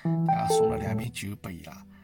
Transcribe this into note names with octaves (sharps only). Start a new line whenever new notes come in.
E3
G5
A4
D2
A2